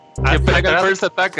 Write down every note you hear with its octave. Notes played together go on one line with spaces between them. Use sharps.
C2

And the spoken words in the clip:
Quién pega el atrás, first attack?